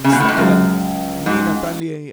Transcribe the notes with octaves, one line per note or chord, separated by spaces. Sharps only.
C#3
B2
A2
G#2
C#2 F#2 C#3 F#3
G#2